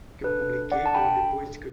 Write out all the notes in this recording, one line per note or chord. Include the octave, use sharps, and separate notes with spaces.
D4 A4 B4
D5 F#5
A5
G5 B5